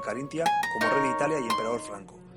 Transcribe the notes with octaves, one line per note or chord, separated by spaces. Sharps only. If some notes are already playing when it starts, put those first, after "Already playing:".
Already playing: C#5
G#5
A#5
D#4 A#4 C#5
C6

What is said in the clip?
Carintia como rey de Italia y emperador franco,